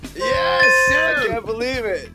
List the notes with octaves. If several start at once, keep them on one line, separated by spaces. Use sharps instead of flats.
C5
A6 D#7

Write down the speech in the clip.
Yes, Dude. I can't believe it.